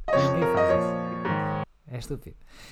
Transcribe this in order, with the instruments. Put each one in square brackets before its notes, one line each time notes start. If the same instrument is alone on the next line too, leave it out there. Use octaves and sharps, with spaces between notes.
[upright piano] D#5
F2 F3 C#5
A#4
D#5
A#2 F3 C#5
G#2 D#3